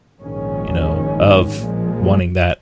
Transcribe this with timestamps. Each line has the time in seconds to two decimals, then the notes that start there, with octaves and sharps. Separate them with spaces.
0.20 A#1 G#2 D#3 G#3 C#4
1.60 A#1 A#2 F3 G#3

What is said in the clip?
you know, of wanting that.